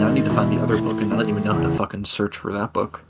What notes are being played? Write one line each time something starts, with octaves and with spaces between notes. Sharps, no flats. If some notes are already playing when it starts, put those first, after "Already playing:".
Already playing: G#2 D#3 F#4
E2 B2 E4
A2 E3
A2 E3
E2 C#3 E3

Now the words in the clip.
Now I need to find the other book, and I don't even know how to fucking search for that book.